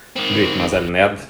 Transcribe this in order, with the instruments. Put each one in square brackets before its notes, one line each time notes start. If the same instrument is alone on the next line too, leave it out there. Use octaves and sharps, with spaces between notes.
[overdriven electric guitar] D#3 C4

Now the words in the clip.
bryte meg selv ned.